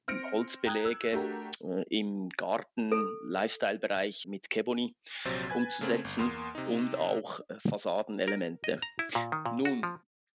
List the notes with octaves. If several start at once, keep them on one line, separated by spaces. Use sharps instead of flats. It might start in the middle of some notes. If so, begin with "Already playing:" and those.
C4 F6 A#6 C#7 D7
G5 A#5 D#6 F#6 G#6
E6
A3 D4 F#4 G4 A#4
A4
A#1 C3 F#3 C5 A6
B4 G#5 G#6
C#3 A3 A#3 C4
G1
E2 A#3 C6 D#6
C3 D#4
A#4
D#5
A#5
E4
A#2
D#3
A#2
F#4
F3